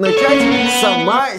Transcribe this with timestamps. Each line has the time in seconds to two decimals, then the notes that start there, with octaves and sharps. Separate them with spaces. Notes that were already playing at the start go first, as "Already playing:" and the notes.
0.06 A4
0.18 C#5
0.29 C#4
0.40 A#3
0.51 B3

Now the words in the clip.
начать сама